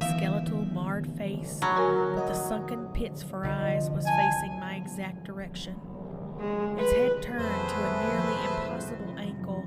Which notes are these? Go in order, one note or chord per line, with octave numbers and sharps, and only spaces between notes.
E3 B3 E5 F5
F#3 A5 B5 F6
F#4 A#4 C#5 G#5
D#5 F#5 D#6
C2 D3 F3 D#5
G#5 A5
G#3
B4
F2 A3 B3 G#4 B4 C5 E5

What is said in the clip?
skeletal, marred face with the sunken pits for eyes was facing my exact direction. Its head turned to a nearly impossible angle,